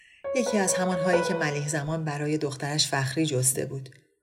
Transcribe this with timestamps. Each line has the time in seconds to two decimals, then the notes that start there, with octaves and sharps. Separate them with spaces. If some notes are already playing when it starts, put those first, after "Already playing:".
0.24 C#5
0.46 B4
0.68 C#5
0.91 C#5
1.13 B4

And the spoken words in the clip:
یکی از همانهایی که ملیح زمان برای دخترش فخری جسته بود.